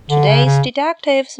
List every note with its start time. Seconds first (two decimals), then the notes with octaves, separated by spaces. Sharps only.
0.10 D3
0.28 C#3
0.45 C#3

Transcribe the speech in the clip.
today's detectives